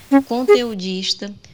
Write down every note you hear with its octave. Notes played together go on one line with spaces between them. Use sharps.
C#4
G#4